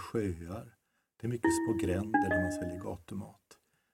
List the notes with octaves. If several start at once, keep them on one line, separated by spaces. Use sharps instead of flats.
E4
D4
D#5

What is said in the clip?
sjöar, det är mycket små gränder där man säljer gatumat.